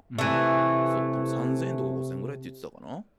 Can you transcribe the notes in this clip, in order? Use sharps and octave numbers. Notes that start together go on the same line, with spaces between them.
C3 E3 A3